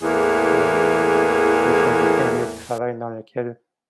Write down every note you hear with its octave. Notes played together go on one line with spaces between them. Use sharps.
E2 A2 E3 A#3 G#4